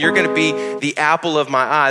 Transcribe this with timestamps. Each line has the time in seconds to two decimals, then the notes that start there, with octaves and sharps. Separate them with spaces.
0.02 G#3 C4 G#4 B4